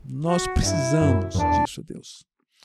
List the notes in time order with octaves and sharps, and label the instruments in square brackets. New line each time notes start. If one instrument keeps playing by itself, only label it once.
[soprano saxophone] F#4
[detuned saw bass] G2 [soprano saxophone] E4
[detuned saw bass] F#2
F#2
[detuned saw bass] E2 [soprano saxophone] D4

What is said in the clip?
Nós precisamos disso, Deus.